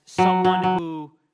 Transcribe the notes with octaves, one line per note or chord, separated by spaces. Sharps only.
F#3
F#3
F#3